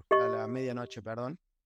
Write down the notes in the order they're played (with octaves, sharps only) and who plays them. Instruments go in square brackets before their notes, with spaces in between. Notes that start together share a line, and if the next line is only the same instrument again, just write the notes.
[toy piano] G4 D#5 C#6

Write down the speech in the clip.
a la medianoche, perdón,